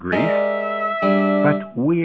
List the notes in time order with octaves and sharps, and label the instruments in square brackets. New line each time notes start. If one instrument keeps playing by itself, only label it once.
[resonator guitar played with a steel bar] G3 A#4 D5 [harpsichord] G#3 [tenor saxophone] E5
[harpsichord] G3 [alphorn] D4 [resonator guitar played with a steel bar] G#4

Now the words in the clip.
Greece. But we